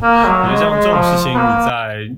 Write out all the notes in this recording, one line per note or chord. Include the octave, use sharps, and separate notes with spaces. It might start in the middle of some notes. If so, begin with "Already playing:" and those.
A#3
F#3
G#3
G#3
F3
B3
A#3